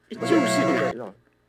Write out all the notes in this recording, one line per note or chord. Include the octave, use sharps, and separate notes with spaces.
B2 F#3 E4 C#5 E5 F5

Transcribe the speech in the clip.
就是懒，那要再